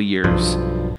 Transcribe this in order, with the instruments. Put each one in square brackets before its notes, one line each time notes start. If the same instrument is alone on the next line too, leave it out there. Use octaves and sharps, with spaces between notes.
[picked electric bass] B1 G2 F3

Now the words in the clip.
years,